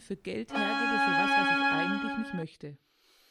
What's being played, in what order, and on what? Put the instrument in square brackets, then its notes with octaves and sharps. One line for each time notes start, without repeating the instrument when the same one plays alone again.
[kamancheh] C#4 G#5